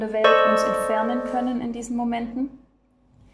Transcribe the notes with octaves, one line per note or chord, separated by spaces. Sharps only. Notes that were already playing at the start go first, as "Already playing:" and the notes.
A4 C5 D5 D#5 C#6 E6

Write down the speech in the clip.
der Welt uns entfernen können in diesen Momenten.